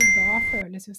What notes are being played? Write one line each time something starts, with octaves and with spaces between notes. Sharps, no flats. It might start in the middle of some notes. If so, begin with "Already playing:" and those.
C7